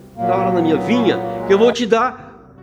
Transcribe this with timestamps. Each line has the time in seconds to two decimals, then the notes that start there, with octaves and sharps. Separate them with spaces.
0.17 A#2 F#3 A#3
0.29 B3
0.37 A#3
0.56 B3
0.76 B3
0.90 C#4
0.99 A#3
1.06 B3
1.21 A#3
1.36 G#3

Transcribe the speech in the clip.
estava lá na minha vinha, que eu vou te dar